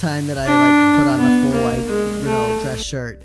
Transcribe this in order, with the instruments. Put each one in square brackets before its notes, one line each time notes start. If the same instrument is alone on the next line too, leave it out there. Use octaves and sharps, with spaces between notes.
[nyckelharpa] D4
B3
A#3
G#3
A3